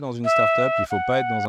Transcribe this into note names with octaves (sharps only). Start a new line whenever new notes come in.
E5
F#5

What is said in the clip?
dans une startup, il faut pas être dans